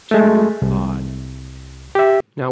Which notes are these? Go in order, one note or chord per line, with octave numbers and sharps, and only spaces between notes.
G#3 A3
C2
G4 E5